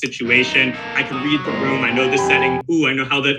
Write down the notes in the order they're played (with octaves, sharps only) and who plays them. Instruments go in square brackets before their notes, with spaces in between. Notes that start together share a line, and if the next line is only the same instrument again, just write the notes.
[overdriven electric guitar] F#2 D#4
A#3 A4
[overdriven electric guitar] F#3 [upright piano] D#6
[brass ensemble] G1 G#3 [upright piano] A2 [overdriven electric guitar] A#4 C5
[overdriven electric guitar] C#2 C#3 [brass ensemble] G4 G5 G#5
[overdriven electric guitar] F2 [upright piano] B5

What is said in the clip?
situation, I can read the room, I know this setting, ooh, I know how that